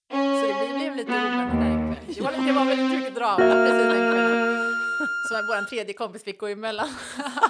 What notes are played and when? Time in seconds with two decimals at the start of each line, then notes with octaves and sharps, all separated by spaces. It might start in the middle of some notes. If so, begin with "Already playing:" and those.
0.13 C#4
1.08 B3
1.47 D#2
2.18 C4
3.38 A#3 F#4 E5 F6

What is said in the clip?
Så det, vi blev lite ovänner där en kväll. Det var, det var väldigt mycket drama precis den kvällen. Så vår tredje kompis fick gå emellan.